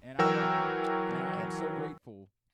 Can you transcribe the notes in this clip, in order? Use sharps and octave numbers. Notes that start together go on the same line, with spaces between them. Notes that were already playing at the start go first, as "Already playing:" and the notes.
E3 F#3 F#4 A#4 G5 E6